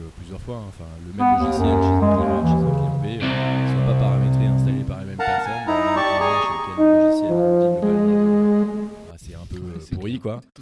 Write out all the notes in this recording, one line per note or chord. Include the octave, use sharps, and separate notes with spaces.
B3
D#2
F#2
G#3
D#2
E3
C#3
C2 C3
A#4 F5 F#5 A5 A#5
G#5
D#4 E4 A#5
G4 D5 A5 C#6
G#4 G#5 A#5 C#6
D#4
F3
G#3